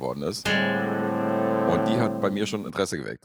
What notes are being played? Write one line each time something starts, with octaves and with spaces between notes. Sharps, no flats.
A2 D3 G3 G#3 C4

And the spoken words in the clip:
worden ist. Und die hat bei mir schon Interesse geweckt.